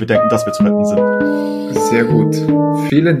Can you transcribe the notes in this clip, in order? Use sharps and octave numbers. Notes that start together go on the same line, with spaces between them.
D#5
G#3
B4
D4
A4
D#3
D4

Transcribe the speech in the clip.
wir denken, dass wir zu retten sind. Sehr gut. Vielen